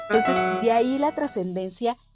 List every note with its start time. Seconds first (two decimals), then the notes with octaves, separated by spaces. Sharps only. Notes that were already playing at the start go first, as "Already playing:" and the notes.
Already playing: E5
0.10 G#3
0.14 F#5
0.25 F#3 E5
0.36 F#5